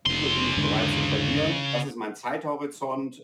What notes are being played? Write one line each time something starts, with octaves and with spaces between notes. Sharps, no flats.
F1 C#3 C6
E2 G#2 D3